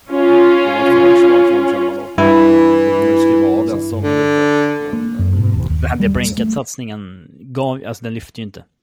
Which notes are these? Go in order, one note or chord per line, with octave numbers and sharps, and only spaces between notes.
C#4 F4
G2 E3 E4
D3
A#3
F#2
G#2
D#1
D#2
G3
A3